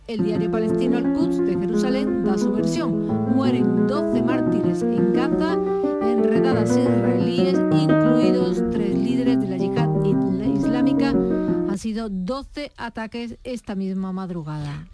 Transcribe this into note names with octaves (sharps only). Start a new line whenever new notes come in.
F3
F3
A3
F3
C#4
C#4
F3
F4
F3
G#3
C4
F4
G#3
B3
E3
E3
G#3
A2
C4
B2
G#3
G#3
E4
B2
D#4
F3
F3
A#3
F3
D#4
F#3
G4
G4
D4
G4
A3
F3
A#2
B3
A#2
B3
F3
F#3
D#4
D#3
D#4
B3
F#3
F3
A#3
F3
C3
C3
C3
C3
G3
D#3
G3
C3
C3
C#3
D#4
C#3
A#3
F#3
D#4
F3